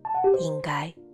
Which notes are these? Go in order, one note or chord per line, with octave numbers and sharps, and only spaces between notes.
A5
F#5
G4
C5